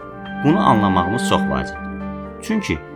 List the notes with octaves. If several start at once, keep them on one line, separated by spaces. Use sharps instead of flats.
G3 G5